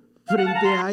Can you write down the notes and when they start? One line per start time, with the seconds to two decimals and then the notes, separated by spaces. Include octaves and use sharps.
0.28 F5
0.37 F#5
0.46 A5
0.55 A#5
0.64 C6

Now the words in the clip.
frente a